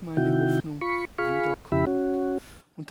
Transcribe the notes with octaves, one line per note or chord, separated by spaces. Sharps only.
C3 D#3 E4 F#4 G5
F4 B5 C#6
F4 G#4 F5 B5 C#6
F2 C#3 E4 G4 E5 B5
C#4 F#4